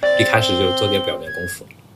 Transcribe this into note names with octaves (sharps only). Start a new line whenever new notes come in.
C4 D5 A6
G7
G#6